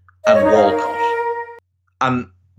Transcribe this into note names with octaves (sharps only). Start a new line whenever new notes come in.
D#5
C#5
D#4
F5
A#4